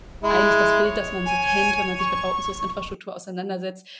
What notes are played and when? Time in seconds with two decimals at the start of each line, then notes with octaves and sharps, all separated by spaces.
0.23 G#3 E4
0.85 C#5
1.26 G#5
2.00 C#6